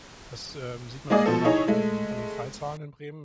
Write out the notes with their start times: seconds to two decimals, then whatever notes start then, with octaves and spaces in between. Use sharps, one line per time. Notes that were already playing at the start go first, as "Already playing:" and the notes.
1.10 G#3 A#3 G#4 D5 D#5
1.26 B2 F3 A4
1.45 D#4 E4 G#4 C#5
1.68 G#3 A3